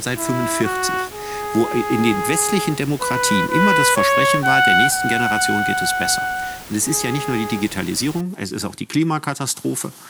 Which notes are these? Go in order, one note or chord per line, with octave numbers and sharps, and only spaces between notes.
E4
F#4
G#4
B4
B4
C#5
F#5
F#5
G#4